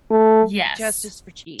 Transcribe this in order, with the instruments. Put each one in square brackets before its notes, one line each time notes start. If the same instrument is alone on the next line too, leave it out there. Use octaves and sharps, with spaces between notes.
[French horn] A3